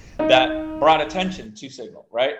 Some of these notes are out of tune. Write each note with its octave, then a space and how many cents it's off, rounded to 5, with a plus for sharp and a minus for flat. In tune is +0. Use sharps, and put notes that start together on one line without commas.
D#4 +15 D#5 +0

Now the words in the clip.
that brought attention to Signal, right?